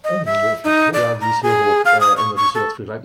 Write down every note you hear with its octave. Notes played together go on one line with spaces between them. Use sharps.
D#5
E5
D#4
D5
A#5
G#4
F5
D#6
C#6
C#6
A4